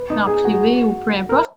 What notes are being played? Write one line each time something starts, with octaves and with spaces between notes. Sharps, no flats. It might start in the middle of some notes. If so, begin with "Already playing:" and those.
Already playing: B4
D#4
G#4
F#4
A#4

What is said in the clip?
en privé ou peu importe.